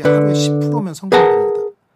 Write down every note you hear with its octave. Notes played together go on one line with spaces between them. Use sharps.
D3 B4
G#4 A#4 B4 F#5 A5 A#5